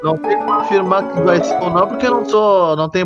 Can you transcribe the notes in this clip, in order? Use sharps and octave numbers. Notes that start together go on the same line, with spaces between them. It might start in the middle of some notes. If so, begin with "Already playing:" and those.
Already playing: B4
D4
A4 G#5
D4
B5
A4 A5
F#4 G#5
B4
C#4
G#4 C#5
B4 D5
E5
E4 F#5
E4 B5
B4
C#4
G#4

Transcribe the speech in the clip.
Não tem como afirmar que vai ser ou não, porque eu não sou, não tem